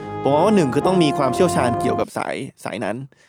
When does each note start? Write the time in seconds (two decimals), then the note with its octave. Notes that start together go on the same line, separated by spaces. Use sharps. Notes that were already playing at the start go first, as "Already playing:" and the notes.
Already playing: G#1 G#2 D#3 G#4
0.36 F2 C3 D#3 G#3
0.80 D#2 C#3 F3 F4
1.26 G1 F2 C3 G3
1.72 G#1 G#2 F3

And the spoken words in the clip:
ผมมองว่าหนึ่งคือต้องมีความเชี่ยวชาญเกี่ยวกับสายสายนั้น